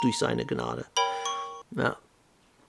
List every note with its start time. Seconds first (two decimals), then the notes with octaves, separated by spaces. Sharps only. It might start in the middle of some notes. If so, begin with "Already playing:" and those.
Already playing: A#5
0.97 A#4 C#5 G5 B5
1.26 C#6